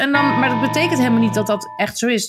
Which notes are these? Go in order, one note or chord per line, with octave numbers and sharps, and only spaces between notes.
A#2 E3 D#4 A5 B5 A6